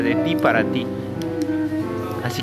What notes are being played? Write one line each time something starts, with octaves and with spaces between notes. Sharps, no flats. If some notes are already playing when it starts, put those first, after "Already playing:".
Already playing: B2 F#3 B3
E5
D5
C3 E3 G3 C4
E3 B3
B2 A3 C4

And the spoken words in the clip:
de ti para ti. Así